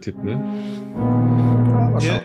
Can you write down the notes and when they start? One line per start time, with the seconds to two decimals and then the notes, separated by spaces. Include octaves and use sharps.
0.14 C3 G#3
0.95 A#1 A#2 D#3 F3 G#3 B3